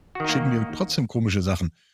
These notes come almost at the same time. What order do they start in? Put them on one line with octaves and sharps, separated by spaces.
F#4 D#3 D#4 A#3